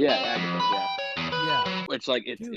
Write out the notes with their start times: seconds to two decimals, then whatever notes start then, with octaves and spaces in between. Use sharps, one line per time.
0.09 C4
0.23 F#4
0.35 F2
0.60 B4
0.73 G5
0.99 C#5
1.17 E2
1.32 B4
1.50 B4
1.66 F#3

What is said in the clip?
Yeah, Agatha, yeah. Yeah. Which like it's Dude.